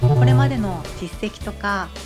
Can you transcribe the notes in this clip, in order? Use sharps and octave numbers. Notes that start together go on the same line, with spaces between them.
B2
D3
B2